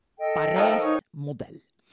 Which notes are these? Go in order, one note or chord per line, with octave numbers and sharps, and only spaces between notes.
A4 D#5 G5
D#3 F3
D#4 C#5 C#6